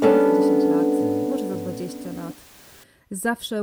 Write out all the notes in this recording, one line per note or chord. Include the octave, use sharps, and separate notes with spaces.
G3 B3 C#4 D4 A4